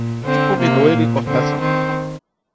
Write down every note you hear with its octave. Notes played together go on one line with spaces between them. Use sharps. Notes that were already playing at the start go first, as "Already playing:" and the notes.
Already playing: A#2
D3 C4
C3 A#3
A#2
D3 C4
D#3 C4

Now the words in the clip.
e culminou ele cortar essa mão.